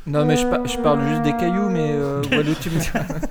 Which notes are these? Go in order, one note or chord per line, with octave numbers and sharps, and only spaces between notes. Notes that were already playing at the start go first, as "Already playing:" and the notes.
B3
A#3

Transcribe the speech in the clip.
Non, mais je, pa- je parle juste des cailloux, mais euh, Walou, tu me dis-